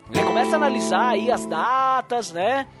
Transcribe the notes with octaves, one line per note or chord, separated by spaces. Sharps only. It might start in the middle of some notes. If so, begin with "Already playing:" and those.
A3 E4 F#4 G4 C5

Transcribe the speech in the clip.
Né, Começa a analisar aí as datas, né?